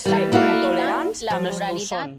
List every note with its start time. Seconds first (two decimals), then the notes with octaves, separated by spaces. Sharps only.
0.05 E3 G3
0.32 A#3 E4 F#4 D5 F5
1.30 F3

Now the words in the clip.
ser la intolerants la amb els que ho són.